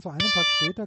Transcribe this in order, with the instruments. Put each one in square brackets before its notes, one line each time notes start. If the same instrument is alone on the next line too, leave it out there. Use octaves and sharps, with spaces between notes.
[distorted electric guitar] D5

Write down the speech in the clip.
so einen Tag später,